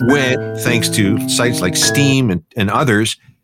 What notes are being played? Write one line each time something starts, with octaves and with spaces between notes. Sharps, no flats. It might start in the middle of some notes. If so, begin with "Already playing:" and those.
Already playing: A#2 F6 F#6
G6
A2
E3
C3
D#3
A2 G#6